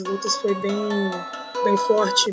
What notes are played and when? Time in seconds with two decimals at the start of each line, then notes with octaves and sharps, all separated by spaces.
0.05 C#5
0.27 C#5
0.48 C#5
0.69 E5
0.90 A5
1.12 E5
1.33 E5
1.55 B4
1.77 E5
1.98 B4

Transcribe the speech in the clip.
lutas foi bem bem forte,